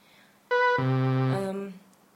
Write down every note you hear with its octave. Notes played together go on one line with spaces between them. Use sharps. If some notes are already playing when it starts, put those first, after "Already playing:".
B4
C3